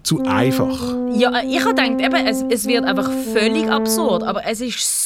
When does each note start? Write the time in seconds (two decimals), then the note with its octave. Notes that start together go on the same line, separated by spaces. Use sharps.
0.18 C4
0.80 B3
1.42 C4
2.65 C4
3.26 A3